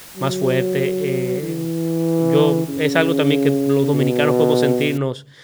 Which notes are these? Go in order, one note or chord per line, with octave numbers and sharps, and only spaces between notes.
F#3
E3
C#3
B2